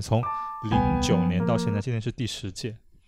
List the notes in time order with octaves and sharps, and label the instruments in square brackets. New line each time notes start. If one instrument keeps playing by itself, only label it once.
[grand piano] A5 D6
[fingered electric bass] D#1 C2 G3 [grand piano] B3 G5 G#5
[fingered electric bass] F3
[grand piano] A#3